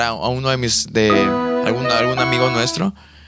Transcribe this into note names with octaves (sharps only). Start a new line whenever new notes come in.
E3 B3 E4 B4 D#6
D#5
E4 F#5 C#6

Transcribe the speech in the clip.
a, uno de mis, de algún, algún amigo nuestro,